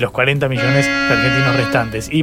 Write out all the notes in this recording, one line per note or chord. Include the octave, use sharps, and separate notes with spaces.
C#4 F5